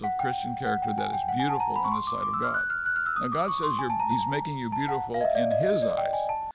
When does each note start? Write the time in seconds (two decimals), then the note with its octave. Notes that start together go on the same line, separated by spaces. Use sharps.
0.04 F#5
0.20 G5
0.67 F#5
0.82 G5
0.98 G#5
1.13 G5
1.29 F#5
1.39 G#5
1.49 A5
1.60 A#5
1.76 B5
1.85 C#6
1.91 C6
2.07 D6
2.22 D6
2.33 E6
2.43 F6
2.54 F#6
2.70 F6
2.86 F#6
2.96 F6
3.06 E6
3.16 D#6
3.32 D6
3.48 C#6
3.63 C6
3.79 G#5
3.90 A5
4.00 A#5
4.10 A#5
4.72 A5
4.88 F#5
5.14 F5
5.21 D#5
5.25 E5
5.35 D5
5.51 D#5
5.66 D#5
5.82 D5
5.98 G5
6.13 G#5
6.29 A5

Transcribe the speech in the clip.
of Christian character that is beautiful in the sight of God. Now, God says He's making you beautiful in His eyes